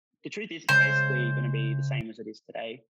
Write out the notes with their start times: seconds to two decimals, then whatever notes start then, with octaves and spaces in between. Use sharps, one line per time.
0.69 C#3 G#3 C5